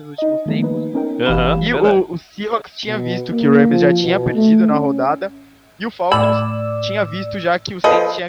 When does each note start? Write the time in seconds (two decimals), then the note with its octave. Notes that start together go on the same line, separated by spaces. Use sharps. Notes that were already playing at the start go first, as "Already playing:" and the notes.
0.18 D#4 D#5
0.46 D#3 F3 G3 A3 B3 D#4
0.59 D#3 A#3 D#4 B4
0.93 B3 C#4 D#4 A#4 G5
1.26 G1 E3 G4 F5 B5 E7
2.87 B2
3.32 A#3
3.70 F3
4.03 B2
4.35 A3
4.70 C#4
6.12 A2 D5 B5 E6
7.84 F3 A4 B4 D#5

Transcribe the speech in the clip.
nos últimos tempos. Uhum, e o, o Seahawks tinha visto que o Rams já tinha perdido na rodada, e o Falcons tinha visto já que o Saints tinha